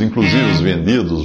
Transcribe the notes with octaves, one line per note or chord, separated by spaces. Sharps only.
D#3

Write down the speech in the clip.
inclusive os vendidos,